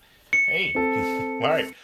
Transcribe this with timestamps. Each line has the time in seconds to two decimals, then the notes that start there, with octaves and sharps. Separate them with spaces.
0.33 C#7
0.75 C4 A4